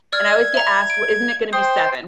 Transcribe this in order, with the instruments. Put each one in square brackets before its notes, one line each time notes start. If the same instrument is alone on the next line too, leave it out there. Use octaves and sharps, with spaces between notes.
[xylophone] D5 E6 F6 [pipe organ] G#6
[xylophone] E5 A#5
D7
[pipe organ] C5 G5 C6 [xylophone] D#6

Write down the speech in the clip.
And I always get asked, well, isn't it going to be seven?